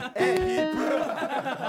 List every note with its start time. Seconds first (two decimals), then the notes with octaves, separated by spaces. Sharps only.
0.20 F#4
0.57 D#4